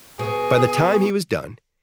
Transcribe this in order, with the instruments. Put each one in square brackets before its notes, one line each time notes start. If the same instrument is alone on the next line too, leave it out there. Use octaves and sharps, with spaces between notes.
[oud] B2 [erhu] G#4